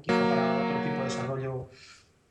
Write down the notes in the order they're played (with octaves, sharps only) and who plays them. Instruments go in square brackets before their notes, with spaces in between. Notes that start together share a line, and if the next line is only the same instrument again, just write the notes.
[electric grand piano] F#3 A#3